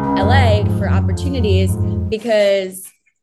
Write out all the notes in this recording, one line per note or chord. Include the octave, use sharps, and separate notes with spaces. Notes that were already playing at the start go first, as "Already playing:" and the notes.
Already playing: C#2 C#3
F#2 A#2
F2 G#2
F#2
F2
F#2
F2 G#2